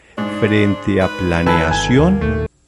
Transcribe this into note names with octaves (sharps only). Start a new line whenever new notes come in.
G#2 D4
B4
D#3 E4 B4 G#5 A5
G1 D3 G#5
D#2 D3 A#3
D#2 A#2 A3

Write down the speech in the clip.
Frente a planeación,